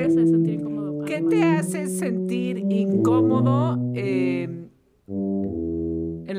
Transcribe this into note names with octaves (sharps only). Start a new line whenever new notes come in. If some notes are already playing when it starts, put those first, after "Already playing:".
Already playing: E3
D3
E3
F#3
G3
A2
B2
B2
C3
G2
E2